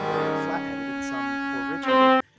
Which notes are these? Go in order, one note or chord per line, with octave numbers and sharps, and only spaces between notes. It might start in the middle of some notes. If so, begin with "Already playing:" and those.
Already playing: G#2 D#3 G3
C#4
C4